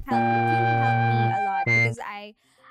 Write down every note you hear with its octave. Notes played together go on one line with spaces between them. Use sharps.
A#2 G5
A#2 C7